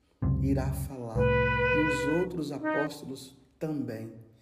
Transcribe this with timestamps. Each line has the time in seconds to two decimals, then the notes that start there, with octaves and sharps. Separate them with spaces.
0.22 C#2 F#2 C3
1.16 C2 A2 B4
2.60 D#4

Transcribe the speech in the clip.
irá falar e os outros apóstolos também.